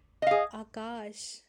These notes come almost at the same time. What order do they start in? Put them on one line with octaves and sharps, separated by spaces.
D#5 F5 G#4